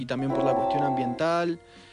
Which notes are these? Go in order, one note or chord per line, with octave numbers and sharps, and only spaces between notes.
F#5
F#3 C4 E4 G5
A5
G5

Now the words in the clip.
y también por la cuestión ambiental.